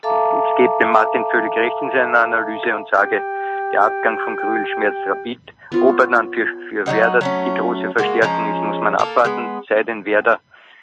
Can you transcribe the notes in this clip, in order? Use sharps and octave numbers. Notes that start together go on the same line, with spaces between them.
A4 E5 F5 A5 A#5 D6
G4 G5
B3 F4 C#5
F#3 G#3 D#4 F#5
F#3 A3 C#4
G#3 A#3 F#4
F3 G#3 C#4 A#5
A#3 A4 A#4
G#3 B3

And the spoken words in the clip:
ich gebe dem Martin völlig recht in seiner Analyse und sage, der Abgang von Grühl schmerzt rapid. Ob er dann für, für Werder die große Verstärkung ist, muss man abwarten. Sei denn Werder